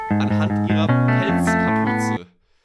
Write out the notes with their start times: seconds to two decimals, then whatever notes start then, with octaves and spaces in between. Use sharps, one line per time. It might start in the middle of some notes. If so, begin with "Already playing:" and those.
Already playing: A4
0.11 G#2
0.30 G#2
0.50 G#2
0.70 G#2
0.89 B2 C#4
1.08 A3
1.29 F2
1.47 A3
1.68 A2
1.87 B3